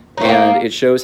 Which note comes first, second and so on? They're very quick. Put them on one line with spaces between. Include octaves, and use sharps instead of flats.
D#4 A3 C4 A#3